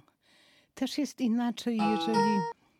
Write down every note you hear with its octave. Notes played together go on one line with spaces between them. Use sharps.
E3
A#4